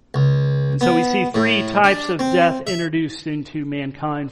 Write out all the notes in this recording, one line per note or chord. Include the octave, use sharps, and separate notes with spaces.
C#2
B3
A2
D4
C4
E5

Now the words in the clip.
And so we see three types of death introduced into mankind.